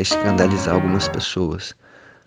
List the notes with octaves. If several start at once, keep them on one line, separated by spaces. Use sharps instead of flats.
D#4 D#5
A#3
G#2
C#4
D#3
F1
C#5